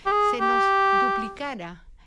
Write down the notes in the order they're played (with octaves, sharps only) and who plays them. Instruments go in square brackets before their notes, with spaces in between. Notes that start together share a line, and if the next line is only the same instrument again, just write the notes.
[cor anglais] G4
G#4
G4